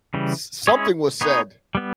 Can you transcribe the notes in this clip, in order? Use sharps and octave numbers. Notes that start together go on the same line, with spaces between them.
C#3 E3 G3
G#3 C#4 E4 G#4 C#5
B3 D#4 G#4 C#5
G3 B3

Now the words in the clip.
something was said,